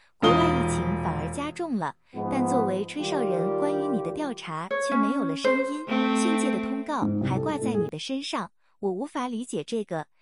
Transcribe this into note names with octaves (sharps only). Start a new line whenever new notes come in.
E1 A#2 D#4 F4 D#6 G7
G#2 F3 B3
D#3 G3 F4 G4
C#5
C#4
C5
A3 C4
G#2
C2
A4
A4
A2
G#4